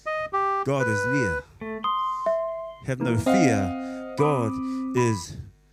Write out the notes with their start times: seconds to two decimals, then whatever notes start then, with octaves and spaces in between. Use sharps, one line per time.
0.06 D#5
0.33 G4
0.80 B4
1.61 A3
1.84 C6 D#6
2.26 E5
3.00 E3 A#3
3.26 C4 D#5 F5 F#5
4.18 B5 D6 D#6
4.97 B5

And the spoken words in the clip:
God is near. Have no fear. God is